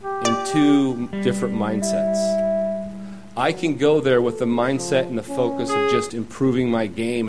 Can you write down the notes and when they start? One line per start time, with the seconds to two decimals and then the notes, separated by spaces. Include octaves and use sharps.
0.03 G4
0.25 D5
1.13 G3
1.82 E4
3.48 F#3
3.90 A4
4.77 F3
5.29 C#4
5.68 G#4